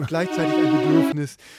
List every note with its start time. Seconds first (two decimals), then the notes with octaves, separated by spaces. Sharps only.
0.11 D#4 F#4
0.77 C#4 E4